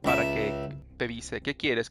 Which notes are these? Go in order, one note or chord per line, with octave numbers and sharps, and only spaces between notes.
C#2 E5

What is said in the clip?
para que te dice, ¿qué quieres?